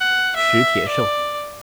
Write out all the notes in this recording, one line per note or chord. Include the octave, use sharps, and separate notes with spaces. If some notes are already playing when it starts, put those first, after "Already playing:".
Already playing: F#5
E5
D5